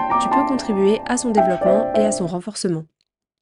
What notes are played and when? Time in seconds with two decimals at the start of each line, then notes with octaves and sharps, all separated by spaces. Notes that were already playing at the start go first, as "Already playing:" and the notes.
Already playing: G5 A5 C6
0.10 A#5 D6
0.31 A5 C6
1.37 E5 G5
1.61 D5
1.66 C5 E5
1.94 C5 E5